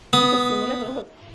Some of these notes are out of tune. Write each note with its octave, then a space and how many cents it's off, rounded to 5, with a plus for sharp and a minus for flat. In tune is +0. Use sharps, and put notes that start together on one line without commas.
B3 +0 D#6 +10